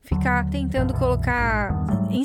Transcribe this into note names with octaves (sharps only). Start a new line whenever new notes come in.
D#2 D3 F#3
A1 F#2 B2 F3
C2 F#2 B2 E3
A#1 G#2
E2 G2 D#3 B3
G#2 F#3 G3 A3